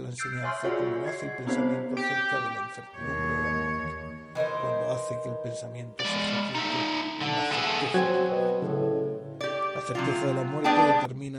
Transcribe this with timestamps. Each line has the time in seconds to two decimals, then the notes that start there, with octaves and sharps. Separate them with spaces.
0.18 E6 F#6 G6 A6 C7 D7
0.43 C#5 E5 G#5 C6 C#6 F6
0.63 F4 F#4 G#4 C#5 D5 F#5
1.04 D#5 G#6 C7
1.47 B3 C4 D#4 G4 C5 C#5
1.97 G4
2.97 D#2 C#5
4.35 E3 D#4 A#4 C5
6.00 G#3 D5
6.55 D#4 E5
7.21 D3
7.53 G#4 A4 E5 G#5
7.94 F#3 C4 F#4 G#6
8.31 B2
8.62 A2 C#3
9.41 G4 D5
9.95 C3 F#3 F4
10.64 G3 B3 D4 G#4 G5 A5